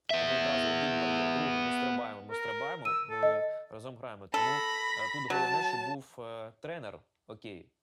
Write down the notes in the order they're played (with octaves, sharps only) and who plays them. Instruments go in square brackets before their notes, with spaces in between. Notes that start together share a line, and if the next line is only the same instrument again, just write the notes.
[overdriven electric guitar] B3 E5
[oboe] A#4
[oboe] E6 [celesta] D#7
[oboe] A4
[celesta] D#5
[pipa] A4 [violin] B5 A#6
[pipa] F#3 [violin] A5